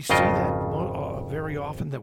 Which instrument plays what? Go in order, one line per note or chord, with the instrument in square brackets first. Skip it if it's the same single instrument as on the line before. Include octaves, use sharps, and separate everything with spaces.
[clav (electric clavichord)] G#1 F2 C#3 F4 D#5 G5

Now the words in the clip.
see that mo- uh, very often that